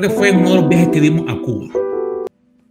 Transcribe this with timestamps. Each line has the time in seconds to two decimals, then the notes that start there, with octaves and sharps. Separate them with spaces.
0.08 A3
0.16 G3 B3
0.34 B3 D#4
0.51 C4 E4
0.69 D#4 F#4
0.87 E4 G4
1.75 G4 B4
1.92 F#4 A4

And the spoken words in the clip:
que fue en uno de los viajes que dimos a Cuba.